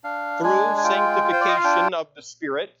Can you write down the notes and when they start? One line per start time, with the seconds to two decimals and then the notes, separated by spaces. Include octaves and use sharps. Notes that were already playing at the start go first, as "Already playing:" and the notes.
0.04 D4 F5
0.44 G#3 G#5
0.77 G#5
0.84 F4 G5
1.24 F4
1.32 C5
1.41 D5
1.48 D#5
1.56 F5
1.64 D4 G5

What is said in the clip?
through sanctification of the Spirit.